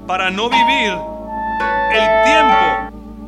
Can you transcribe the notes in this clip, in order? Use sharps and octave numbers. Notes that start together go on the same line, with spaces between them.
D#5 G#5 A#5
A5
B4 C#5
A4 E5
C#4 G5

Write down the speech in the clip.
para no vivir el tiempo